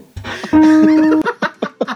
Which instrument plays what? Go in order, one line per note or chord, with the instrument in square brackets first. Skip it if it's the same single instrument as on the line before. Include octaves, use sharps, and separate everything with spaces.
[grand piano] D#4